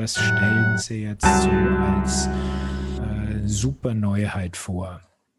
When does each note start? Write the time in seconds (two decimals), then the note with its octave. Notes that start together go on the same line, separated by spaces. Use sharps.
0.16 F#2 A2 G3 F#5
1.23 C#2 F#2 F#3 G3 A5